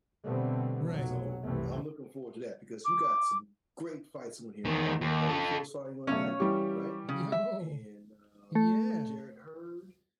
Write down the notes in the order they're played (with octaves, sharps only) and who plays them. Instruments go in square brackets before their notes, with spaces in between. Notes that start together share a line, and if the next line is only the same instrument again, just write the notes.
[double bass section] B2 D3 G3 A3 B3 C4
F1 B1 F#3
C2 F#2 C3 E3 A3
[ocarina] D6
[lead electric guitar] E2 D#3
D#2
F4 A4
[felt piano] B2 F#3 A3 [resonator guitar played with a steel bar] C#4 C#5 F5
[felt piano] E3 G3 G4
[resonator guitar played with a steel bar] C#3
E5
[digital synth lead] A3